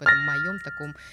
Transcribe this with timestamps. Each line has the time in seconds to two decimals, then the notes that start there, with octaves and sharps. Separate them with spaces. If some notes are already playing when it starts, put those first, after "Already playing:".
0.06 F6 A6 A#6